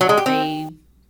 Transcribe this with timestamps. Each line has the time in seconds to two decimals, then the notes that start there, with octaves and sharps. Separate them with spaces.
0.01 F#3
0.09 G#3
0.17 G4
0.26 C4